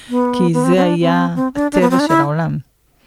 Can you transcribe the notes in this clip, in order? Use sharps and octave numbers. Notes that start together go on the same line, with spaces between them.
B3
B3
C4
C4
D4
C4
C4
D4
D4
B3
C4
D4
E4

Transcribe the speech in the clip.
כי זה היה הטבע של העולם.